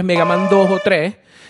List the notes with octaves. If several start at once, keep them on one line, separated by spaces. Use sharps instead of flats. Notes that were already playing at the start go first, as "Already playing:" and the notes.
G#3 D5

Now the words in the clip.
es Mega Man 2 o 3,